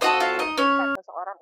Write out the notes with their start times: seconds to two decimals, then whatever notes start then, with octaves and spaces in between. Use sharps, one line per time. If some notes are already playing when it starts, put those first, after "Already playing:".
0.01 C4 F#4 A4 D#5 D#6
0.20 F4 F5
0.39 D#4 D#5
0.58 C#4 C#5